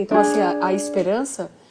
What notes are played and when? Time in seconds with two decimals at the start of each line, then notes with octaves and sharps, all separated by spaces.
0.11 D4 G#4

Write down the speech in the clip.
Então, assim, a, a esperança